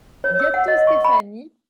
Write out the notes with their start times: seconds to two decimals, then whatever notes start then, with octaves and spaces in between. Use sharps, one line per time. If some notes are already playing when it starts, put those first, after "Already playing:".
0.24 C#5
0.40 E6
0.54 F#5
0.68 D#5
0.87 C#6
1.04 B5